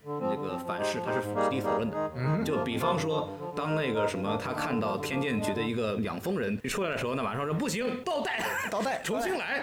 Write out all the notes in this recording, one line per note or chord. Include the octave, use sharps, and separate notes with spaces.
D3
F3 C4
D3
F3 C4
F3
G#3 D#4 G4 C5
F3
G#3 D#4 G4 C5
G#2
G3 A#3 D#4 G#4
G#2
G3 A#3 D#4 G#4
D#2
D#3 G#3 D#4 G#4
D#2
D#3 G#3 D#4 G#4
F2
C3 F3 A#3 F4
F2
C3 F3 A#3 F4
G2
D3 F3
G2
D3 F3
D3
G#3 D#4 A#4
D3
G#3 D#4 A#4
G2
D#3 A#3 D4
G2
D#3 A#3 D4
D3
F3 A#3
D3
F3 A#3
D3
G#3 D4
D3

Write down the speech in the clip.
那个反噬，他是极力否认的。嗯，就比方说。当那个什么，他看到天剑局的一个养蜂人一出来的时候，那马上说不行，倒带，倒带， 重新来。